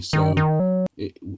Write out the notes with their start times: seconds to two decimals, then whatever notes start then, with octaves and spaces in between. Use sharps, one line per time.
0.13 D#3
0.37 D#3
0.60 F#3